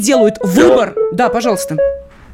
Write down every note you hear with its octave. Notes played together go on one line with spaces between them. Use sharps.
E5
B4
G#4
A4
B4
D5
C#5
C#5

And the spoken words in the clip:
делают выбор? Да, пожалуйста.